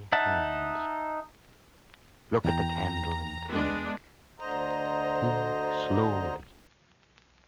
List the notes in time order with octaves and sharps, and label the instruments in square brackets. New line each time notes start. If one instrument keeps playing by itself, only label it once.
[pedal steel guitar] D#4 E5 F#5 A5
[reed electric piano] E2 G5 [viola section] A#5
[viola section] G#3 B3 D4
[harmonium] D2 D3 C5 D#5 A#5